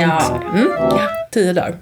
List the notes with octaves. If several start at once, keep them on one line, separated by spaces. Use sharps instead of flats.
E2 B2 D4
F4
G#4
D5
F5
D2 C3 E3 E5
D5
E5